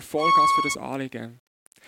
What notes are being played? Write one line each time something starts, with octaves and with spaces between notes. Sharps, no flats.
C#6